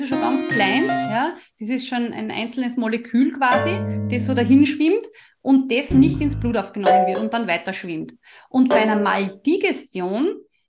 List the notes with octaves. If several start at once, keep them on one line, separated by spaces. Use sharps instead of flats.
D#4 F4
C3 A#6
F5
G#2 A3 D5 F5
D2 C#3 F3 F#3
G#1
C5 D5 F#5
C#5
G3 A3 D4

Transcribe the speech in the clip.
ja schon ganz klein, ja, das ist schon ein einzelnes Molekül quasi, das so dahin schwimmt und das nicht ins Blut aufgenommen wird und dann weiter schwimmt. Und bei einer Maldigestion